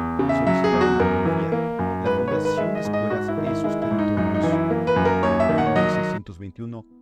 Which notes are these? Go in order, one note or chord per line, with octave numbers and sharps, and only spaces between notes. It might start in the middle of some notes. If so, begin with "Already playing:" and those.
Already playing: E2
C#3
E5
F#3 E5
G#4
E2
F#4
F#2 A#4
E3
A#3
F#2
G#2 B4
B4
C#5
D#3 B4
B4
G#3 E5
D#5
G#2
D#5
G#2 F#4
E4
D#3
E4
G#3 E4
E4
G#2
D#4
F#2 D#4
D#4
E3
E4
A#3
B4
F#2
A#4
D#2 C#5
E5
D#3
F#5
C#5
F#3 D#5
D#5